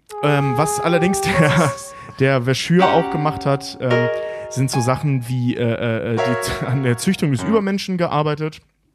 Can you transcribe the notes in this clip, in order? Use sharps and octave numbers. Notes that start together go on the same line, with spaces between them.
G#4
G4
C#5
C#4 G4 F#5 A#5
F#4 G#4 A#4 D#5
G#5
F#4 A#4 C#5 E5 F5
F#2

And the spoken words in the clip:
Ähm, was allerdings der, der Verschür auch gemacht hat, ähm, sind so Sachen wie äh, äh, die, an der Züchtung des Übermenschen gearbeitet.